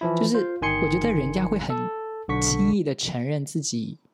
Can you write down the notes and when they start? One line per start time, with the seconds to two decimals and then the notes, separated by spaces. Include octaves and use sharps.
0.01 E3 F3 E4
0.35 F4 C5
0.62 G1 D#3 G#5 C6 C#7
1.70 A4
2.28 B1 D3 C#6 B6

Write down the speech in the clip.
就是我觉得人家会很轻易的承认自己